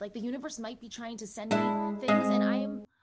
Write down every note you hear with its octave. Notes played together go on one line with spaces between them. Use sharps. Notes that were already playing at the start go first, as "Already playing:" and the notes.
G#3 D4 E4
G#3 C4 D#5